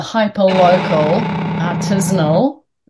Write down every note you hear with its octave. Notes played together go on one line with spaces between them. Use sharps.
E3 G3 G#3 A4 D5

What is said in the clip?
hyper local artisanal